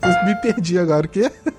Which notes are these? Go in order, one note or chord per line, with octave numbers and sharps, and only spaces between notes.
F5